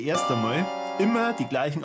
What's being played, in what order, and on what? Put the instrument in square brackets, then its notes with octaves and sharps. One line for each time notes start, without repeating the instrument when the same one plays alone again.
[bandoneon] F#3 G3 C#4 [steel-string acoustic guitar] D5 [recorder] F5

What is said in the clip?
erst einmal immer die gleichen